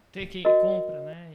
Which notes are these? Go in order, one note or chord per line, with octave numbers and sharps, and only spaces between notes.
F#4 A#4 D#5